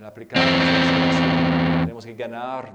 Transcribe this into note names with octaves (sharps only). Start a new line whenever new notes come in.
E2 C4